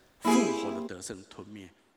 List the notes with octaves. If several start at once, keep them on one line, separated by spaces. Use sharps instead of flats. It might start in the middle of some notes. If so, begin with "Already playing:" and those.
A#3 C4 E4 G4 G#4